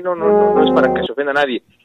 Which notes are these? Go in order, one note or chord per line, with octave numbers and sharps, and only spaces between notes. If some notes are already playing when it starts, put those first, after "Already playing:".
D#2 D#3 F#3 G#3
C4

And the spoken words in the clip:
no, no, no, no es para que se ofenda a nadie.